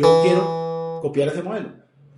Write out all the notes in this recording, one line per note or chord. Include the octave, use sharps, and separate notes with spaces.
E3